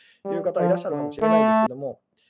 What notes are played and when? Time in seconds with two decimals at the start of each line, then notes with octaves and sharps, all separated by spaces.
0.25 G3
0.58 F3
0.90 D3
1.22 A3